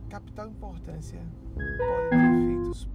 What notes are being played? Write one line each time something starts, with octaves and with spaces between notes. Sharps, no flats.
C#2 G#6
B4 A#5
E3 B3 G5 G#6 C7
F4